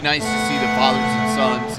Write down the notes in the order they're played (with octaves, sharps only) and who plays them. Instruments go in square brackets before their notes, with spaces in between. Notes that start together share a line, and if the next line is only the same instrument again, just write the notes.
[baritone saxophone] A3 [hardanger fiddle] B3 F#5